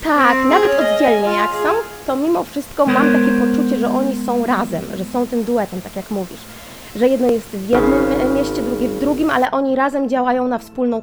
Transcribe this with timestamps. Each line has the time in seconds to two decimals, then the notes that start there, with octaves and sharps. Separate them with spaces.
0.15 C4
0.49 G#4
0.66 C#4
0.79 D#5
1.00 G#5
1.24 F4
1.52 G#4
2.87 G#3 B3 A#4 C5 C#5
7.73 G#1 C#3